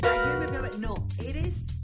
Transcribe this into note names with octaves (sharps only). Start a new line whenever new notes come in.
F#4 A#4 B4 F5